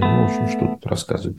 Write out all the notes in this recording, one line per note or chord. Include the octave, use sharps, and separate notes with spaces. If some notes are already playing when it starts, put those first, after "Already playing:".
A3 B3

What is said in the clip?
И, ну, в общем, что тут рассказывать.